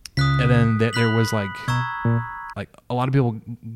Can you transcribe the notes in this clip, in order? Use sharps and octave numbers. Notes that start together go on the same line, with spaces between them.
C#2 C#3 D#6 F#6 B6
B5 F#6 B6 F#7
B2 A#5 C#6 E6 G#6
A#2